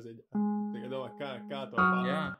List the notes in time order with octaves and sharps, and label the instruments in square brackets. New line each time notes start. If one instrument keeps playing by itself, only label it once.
[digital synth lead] G#3
[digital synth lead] F#3 [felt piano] C#6 D#6 F6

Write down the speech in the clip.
ziņā. Tagad domā, kā, kā to pārāk. Jā,